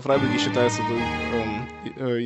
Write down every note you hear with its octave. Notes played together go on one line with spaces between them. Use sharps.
A1 G2 D#3 D4
D#4
D#2 D#3 G#4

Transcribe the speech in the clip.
Фрайбурге считается и- э,